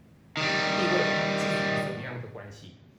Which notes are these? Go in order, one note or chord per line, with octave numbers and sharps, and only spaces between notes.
D#3 G3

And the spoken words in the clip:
地位是属于什么样的关系？